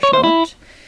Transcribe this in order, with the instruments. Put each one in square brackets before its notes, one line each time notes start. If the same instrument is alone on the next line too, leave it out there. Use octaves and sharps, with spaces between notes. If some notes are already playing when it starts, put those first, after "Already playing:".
[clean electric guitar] C#5
C5
E4